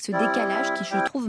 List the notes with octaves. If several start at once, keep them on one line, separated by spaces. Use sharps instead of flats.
G3 C4 E4 D5
E5
G3 C4 E4 G5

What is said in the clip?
ce décalage qui, je trouve,